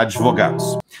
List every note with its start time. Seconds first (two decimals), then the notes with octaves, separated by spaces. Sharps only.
0.15 B2
0.20 A#2 E3
0.46 C3
0.58 B2 G3